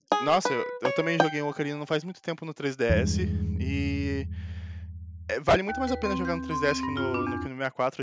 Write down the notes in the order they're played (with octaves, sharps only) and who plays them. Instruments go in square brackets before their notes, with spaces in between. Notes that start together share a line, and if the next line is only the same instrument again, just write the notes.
[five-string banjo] G#4
B4
C#5
G5
[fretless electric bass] E2 G2 G#3
[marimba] D#2
B4
C4
G6
C6
C4
G2
F4
D4
E2